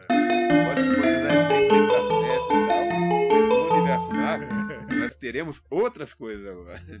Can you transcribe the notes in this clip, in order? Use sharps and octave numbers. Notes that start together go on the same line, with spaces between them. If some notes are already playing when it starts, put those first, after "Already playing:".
B3 D4 F4 F5
F4 F5
E3 D4 D5
C4 C5
B3 D4
E4 E5
E3 D4 D5
G#4 G#5
G#3 D4 A4 A5
B4 B5
E3 A4 A5
B4 B5
G#3 D4 A4 A5
F4 F5
F3 F4 F5
G#4 G#5
A3 D4 A4 A5
B4 B5
F3 A4 A5
A3 D4
G#3
B3 D4